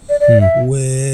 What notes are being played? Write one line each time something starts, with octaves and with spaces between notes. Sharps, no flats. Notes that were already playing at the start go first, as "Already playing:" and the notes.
D5
D5
E5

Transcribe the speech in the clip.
مم. و...